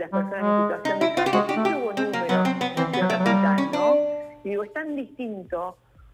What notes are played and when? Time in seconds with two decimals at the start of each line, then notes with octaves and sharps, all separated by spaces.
0.13 G3
0.37 G#3
0.85 D#4
1.01 E4
1.17 F4
1.26 G4
1.33 G#3 F#4
1.49 G4
1.57 A3
1.65 G4
1.97 C4
2.13 A#3
2.29 F#3 B3
2.45 C4
2.61 B3
2.77 E3 C4
2.93 B3
3.01 F#3
3.10 A3
3.20 F#3
3.25 G3 A#3
3.58 C#4
3.73 D4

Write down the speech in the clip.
las personas en situación de calle. Siempre hubo números en la ciudad capital, ¿no? Y digo, es tan distinto